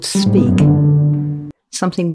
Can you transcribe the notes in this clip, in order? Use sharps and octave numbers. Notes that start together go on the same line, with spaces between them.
G3
G#2
B3
F#2
D3